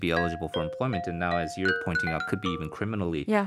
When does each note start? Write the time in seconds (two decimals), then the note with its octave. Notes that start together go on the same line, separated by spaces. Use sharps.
0.16 F5 G#6
0.54 C5
0.93 F5
1.31 F5
1.65 F#6
1.68 A#4 G6
1.95 F#6
2.07 F#5
2.20 F6
2.45 A#4 D6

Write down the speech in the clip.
be eligible for employment. And now, as you're pointing out, could be even criminally Yeah.